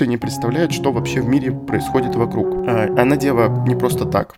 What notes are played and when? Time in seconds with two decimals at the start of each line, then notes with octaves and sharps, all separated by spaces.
0.21 C#3 G#5
0.45 C#3
0.70 F3
0.95 C#2
1.20 C#3
1.45 C#3
1.69 D2 G5
1.94 F#3
2.18 F#3
2.43 F#3
2.68 F#3
2.92 D2
3.17 F#3
3.42 B2
3.67 F#3
3.91 E2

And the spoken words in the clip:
и не представляет, что вообще в мире происходит вокруг. А, Она дева не просто так,